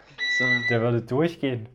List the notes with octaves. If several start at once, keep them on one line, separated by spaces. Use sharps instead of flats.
B6